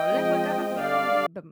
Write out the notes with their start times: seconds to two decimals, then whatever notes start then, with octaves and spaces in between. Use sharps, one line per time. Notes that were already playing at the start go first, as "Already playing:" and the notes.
Already playing: D#5 G5
0.09 F3 G#3 C4
0.80 D3 G3 D4 D5 F5